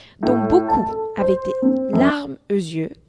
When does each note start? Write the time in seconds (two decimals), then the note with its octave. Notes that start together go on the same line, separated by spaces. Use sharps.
0.23 A2
0.68 A5
0.88 A4
1.19 C5
1.62 C4
1.93 F#2